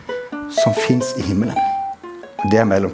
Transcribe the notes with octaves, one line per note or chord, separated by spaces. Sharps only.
B4
D4
E5
A4
C5
C#4
E4
G5
F4
C#5
G#5